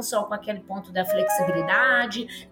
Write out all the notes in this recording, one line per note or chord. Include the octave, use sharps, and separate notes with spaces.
D#5
D#5
G#5
C#5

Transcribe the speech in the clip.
só com aquele ponto da flexibilidade,